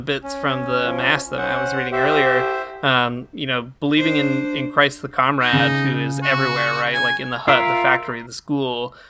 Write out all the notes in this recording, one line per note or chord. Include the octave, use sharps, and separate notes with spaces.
C#4
F3
C#4 C5 F#5
G4 C5 E5
D4 C5
D#4
C#3
F#4
G#5
F4 A#4 E5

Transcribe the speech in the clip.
bits from the mass that i was reading earlier um, you know believing in in christ the comrade who is everywhere right? Like in the hut the factory the school